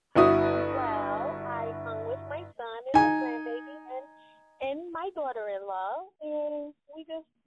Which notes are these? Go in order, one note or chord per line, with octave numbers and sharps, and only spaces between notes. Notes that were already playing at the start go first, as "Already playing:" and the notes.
G1 E4 F#4 D#6
D#4 G#5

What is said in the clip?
Well, I hung with my son and the grandbaby and and my daughter-in-law, and we just